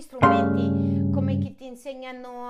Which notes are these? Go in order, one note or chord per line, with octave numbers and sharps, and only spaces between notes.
G2 C#3 A3 F5 C6